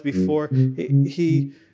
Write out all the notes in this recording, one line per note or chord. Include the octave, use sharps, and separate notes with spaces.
F#2
C3
C#3
C#3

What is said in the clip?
before, he,